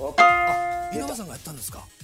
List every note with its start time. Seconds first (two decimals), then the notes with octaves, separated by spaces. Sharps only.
0.18 F4 F5 D#6